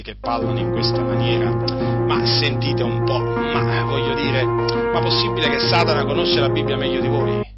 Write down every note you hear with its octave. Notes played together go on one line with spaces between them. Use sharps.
C4
A#2
F3
A#2
C4
A#2
F3
A#2
C4
A#2
F3
A#2
C4
A#2
F3
A#2
F4
A#4
A#3
A#2
F4
A#4
A#3
A#2
F4
A#4
A#3
A#2
F4
A#4
A#3
A#2
G#3
C4
F3
A#2
G#3
C4
F3
A#2
G#3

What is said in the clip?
che parlano in questa maniera, ma sentite un po', ma voglio dire, ma possibile che Satana conosce la Bibbia meglio di voi?